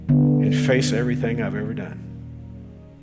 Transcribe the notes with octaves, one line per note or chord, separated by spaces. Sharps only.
D3 B3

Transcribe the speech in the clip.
and face everything I've ever done?